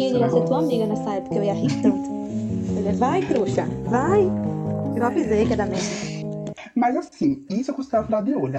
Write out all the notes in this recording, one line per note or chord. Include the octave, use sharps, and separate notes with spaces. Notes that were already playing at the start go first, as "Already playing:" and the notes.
Already playing: G3
B3
E3
B3
E3
C4
C4
E3
A2
C#4
C#4
G#3
A2
F#2
F#2
F#2
C#3
G3
B2
C2
C2
G#2
G#3
D#3
G#2
C#4
G#3
E2
B2
G#3
G#3
D#3
G#3